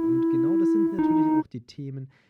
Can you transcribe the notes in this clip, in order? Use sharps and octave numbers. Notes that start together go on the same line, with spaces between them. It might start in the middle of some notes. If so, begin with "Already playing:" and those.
Already playing: E4
D#4